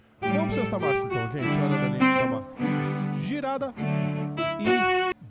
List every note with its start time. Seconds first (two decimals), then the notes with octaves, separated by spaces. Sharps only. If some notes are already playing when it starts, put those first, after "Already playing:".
0.21 A2 G3 G4
0.52 A4
0.81 G4
1.10 F#4
1.40 D3 G3 E4
1.70 D4
1.99 C4
2.58 D3 G3 B3
3.77 D3 F#3 A3
4.37 E4
4.66 F#4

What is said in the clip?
Vamos para sexta marcha então, gente. Hora da gente dar uma girada e